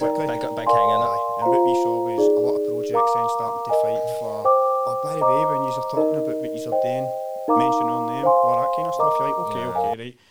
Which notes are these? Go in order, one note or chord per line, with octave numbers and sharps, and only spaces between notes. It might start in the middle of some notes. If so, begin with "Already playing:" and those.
Already playing: D#4 A#4 D5 G5 A#5
A#4 D5 F5 G#5 C6
F4 C5 F5 A#5
D#4 G#4 D5
A#4 F5 A#5 D6
A#4 D#5 G#5
C5 G5 D6
C5 D#5 A#5 D6
D#4 A#4 D#5
C5 D#5 G5
D#4 A#4 F5 A#5 D6
C5 F5 G#5 C6
A#4 D#5 A#5 D6
A#4 F5 G#5